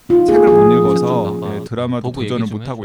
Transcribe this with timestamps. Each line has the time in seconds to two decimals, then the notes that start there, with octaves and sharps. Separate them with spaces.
0.09 D#4 F4
0.28 A#3 G#4
0.47 F3 G#4
0.66 F3
0.85 C#4